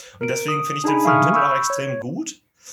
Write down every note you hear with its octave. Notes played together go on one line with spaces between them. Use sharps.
A#4 D7
D#6
D4 D#4 G#4 G#5 B5
E5 F5 G#5 C#6 D#6 F6
B5 C#6 E6 G6
C#5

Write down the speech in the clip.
Und deswegen finde ich den Filmtitel auch extrem gut.